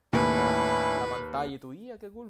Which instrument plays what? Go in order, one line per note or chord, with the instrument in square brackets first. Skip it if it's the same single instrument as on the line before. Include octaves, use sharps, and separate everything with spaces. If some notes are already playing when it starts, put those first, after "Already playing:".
[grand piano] D#2 [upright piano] A2 [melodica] C#4 D4 E4 [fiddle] B4